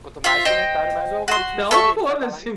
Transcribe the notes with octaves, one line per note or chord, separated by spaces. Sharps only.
F4 C5 E5
C5 D#5 G5
F#4 C6
A4 E5 C#6